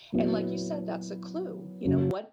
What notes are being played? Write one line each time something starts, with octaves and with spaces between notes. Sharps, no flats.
A#2 F#3 B3 E4
F#1 F#2 C#3 F#3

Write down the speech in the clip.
And like you said, that's a clue. You know, what